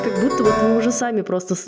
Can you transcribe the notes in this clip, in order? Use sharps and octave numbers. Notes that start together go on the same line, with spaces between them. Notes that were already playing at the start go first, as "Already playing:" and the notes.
Already playing: C#3 G3 B3
A4
F#4
E2 D3 A3 E4